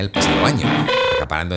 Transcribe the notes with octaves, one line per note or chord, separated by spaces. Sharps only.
D#3 G3 B3 D4
A#2 D3 D#3
B4 C5